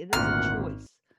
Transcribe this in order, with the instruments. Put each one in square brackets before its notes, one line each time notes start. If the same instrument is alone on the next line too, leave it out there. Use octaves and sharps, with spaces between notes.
[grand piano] G#1 [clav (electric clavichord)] D2 A#2 B3 [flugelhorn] F#5 [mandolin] F6